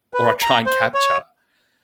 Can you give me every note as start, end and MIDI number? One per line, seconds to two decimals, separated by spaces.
0.14 0.33 71
0.42 0.58 82
0.66 0.86 72
0.94 1.18 73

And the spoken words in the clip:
or i try and capture